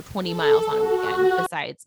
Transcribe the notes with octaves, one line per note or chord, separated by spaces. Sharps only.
A4
F#4